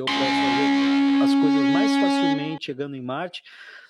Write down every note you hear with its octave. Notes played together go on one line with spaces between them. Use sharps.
C#4 C6